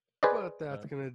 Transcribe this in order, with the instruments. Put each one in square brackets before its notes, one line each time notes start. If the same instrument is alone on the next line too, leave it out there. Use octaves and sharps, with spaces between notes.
[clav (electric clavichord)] G#4 B4 C5 D5 D#5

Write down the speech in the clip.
But that's Uh, going to